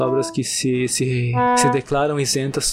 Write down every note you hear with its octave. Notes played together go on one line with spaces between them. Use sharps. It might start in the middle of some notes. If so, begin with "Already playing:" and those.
Already playing: E4
B3